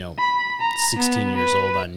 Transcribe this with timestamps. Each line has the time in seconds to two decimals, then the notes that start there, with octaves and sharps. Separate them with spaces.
0.19 B5
0.61 A#5
0.97 B3
1.37 B4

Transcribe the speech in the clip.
know, 16 years old on